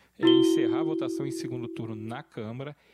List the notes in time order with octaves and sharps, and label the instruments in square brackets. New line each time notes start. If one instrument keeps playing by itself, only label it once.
[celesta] E4 F#4 G7